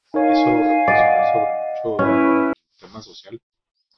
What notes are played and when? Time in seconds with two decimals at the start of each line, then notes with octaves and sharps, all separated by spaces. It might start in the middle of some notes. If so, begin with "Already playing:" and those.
0.14 D#4 A#4 C#5 F5 G#5
0.88 D5 D#5 F#5
1.99 C#4 E4 B4